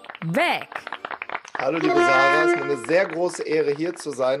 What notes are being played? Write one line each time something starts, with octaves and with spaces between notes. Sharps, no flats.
F#4
F5
F4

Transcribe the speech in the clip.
Beck. Hallo, liebe Sarah. Es ist mir eine sehr große Ehre, hier zu sein.